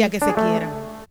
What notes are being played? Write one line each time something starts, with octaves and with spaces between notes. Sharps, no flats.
D4
G#4
A3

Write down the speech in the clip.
y a que se quieran.